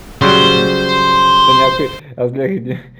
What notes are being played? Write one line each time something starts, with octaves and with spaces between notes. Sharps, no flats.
C#3 F#3 G3 C5